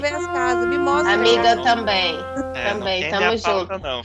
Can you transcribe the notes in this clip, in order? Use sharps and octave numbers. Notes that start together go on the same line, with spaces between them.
F4
C4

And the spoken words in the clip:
ver as casas. Me mostra. Amiga, não. também. É, não Também, queime tamo a pauta, não.